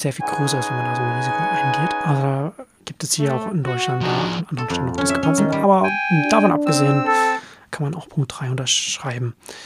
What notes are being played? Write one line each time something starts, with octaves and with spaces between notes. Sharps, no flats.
C#4 D#4 G#4 B4 F#5 G#5
A3
F#4
F3 D4 D#4 F#4 G#4
A4
F2
C#4
E5
C#4
D#3
G3
G5 G#5
D4
C4 E6
A4